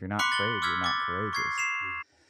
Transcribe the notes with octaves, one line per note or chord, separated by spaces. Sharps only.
B5 C6 D6 F#6 B6 C#7
A6 F#7 G7
D6 E6 F6 G#6 B6
D6 A6
C#6 G#6 C7
C7 E7 F7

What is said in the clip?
you're not afraid, you're not courageous.